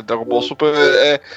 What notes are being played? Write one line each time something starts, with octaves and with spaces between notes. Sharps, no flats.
D4 F#4 B4
F#4 C5 F#6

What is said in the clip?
Dragon Ball Super é,